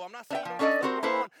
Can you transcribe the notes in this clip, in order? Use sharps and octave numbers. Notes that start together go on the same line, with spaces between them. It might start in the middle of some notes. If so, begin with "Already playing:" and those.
D4 E5 G5
F3
C#4 D4 A4 D5 D#5
C4 F#4 G4 A#4 C5
A#3 E4 A4 B4 C5